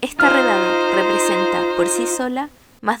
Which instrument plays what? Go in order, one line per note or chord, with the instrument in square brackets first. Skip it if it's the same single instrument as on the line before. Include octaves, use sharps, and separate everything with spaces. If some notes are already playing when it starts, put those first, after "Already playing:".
[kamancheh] D#4 C5 [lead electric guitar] F4 [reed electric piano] F6